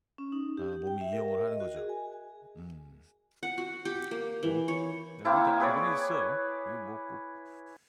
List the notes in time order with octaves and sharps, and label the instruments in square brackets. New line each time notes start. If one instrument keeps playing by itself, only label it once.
[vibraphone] C#4
D#4
G4
G4
G5
E5
A#4
A#4
D#5
F#4
G#4
G#5
[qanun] F#5
F#4
G4
A#3
E3
C#5
[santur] A#3 C4 E4 A4
G#4 B4 C#5 D5